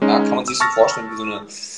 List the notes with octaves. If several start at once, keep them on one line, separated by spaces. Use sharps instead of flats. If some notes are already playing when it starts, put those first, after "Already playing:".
G#3 C#4 D#4
E6
A5 C#6 F6 A6 A#6